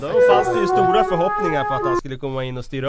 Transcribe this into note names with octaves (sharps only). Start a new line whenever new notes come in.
B4
F#4
F#4
F4
F#4
G#4
G#4
F4